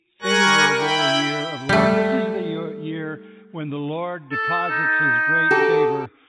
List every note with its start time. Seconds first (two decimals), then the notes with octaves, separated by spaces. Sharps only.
0.22 G3 A#4 G#5 C#6 F#6 A#6
0.79 E4 G5 B5
1.69 G3 A3
4.32 A4
4.70 D#4
5.51 F#4 G4 A4